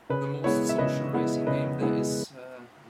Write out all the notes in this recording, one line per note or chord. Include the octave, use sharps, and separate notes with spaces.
C#3 B4
G#3 B3 E4 C#5
E5
C#3 B4 D#5
G#3 B3 E4
C#3 B4 D#5
G#3 B3 E4